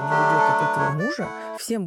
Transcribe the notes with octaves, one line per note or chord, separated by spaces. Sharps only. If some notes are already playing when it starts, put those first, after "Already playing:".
Already playing: F#3 A3 D4
G4
A4
B4
C#5
D5
A3 E4 F#5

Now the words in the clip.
не уйдет от этого мужа. Всем